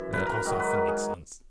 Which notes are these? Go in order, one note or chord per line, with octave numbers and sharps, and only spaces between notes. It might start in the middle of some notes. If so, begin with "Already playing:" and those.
Already playing: F#2 E3 E4
A#4 B4
A#4
B4
G#2 D#3 F#3 A#4
B4
A#4
G#4